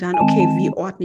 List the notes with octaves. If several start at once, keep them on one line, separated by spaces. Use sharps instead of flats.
G#5
D#3 G#3 C4 A5
A5